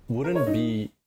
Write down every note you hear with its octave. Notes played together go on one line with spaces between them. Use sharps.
A#4
C#5
D#4